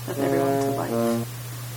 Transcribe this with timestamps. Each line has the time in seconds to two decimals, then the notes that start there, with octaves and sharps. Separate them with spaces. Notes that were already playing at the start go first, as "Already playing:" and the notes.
0.18 C#3
0.89 A#2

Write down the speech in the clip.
of everyone to life